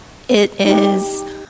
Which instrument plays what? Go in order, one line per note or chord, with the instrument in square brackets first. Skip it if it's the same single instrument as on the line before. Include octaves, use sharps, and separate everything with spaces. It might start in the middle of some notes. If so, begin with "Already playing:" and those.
[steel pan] D#4 G4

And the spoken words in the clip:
It is